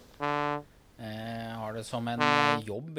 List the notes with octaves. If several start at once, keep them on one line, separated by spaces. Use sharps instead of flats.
D3
D3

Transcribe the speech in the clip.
Jeg har det som en jobb